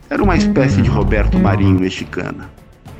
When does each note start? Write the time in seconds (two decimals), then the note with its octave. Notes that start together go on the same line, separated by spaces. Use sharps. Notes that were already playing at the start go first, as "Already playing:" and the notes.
0.24 F1
0.37 G#3
0.57 C#3
0.71 G2
0.84 C#2
1.01 D#1
1.17 G#1
1.33 F#3
1.47 G#2
1.63 G2